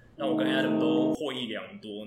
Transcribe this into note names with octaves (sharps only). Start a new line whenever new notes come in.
C3 D#3 A3 D#4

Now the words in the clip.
让我跟 Adam 都获益良多。